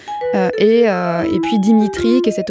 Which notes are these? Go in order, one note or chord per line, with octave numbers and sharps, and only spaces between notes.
G#5
B4
A4
E6
E5
E4
G#5
G4
F4
D#5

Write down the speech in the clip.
euh, et, euh, et, puis Dimitri, qui est cet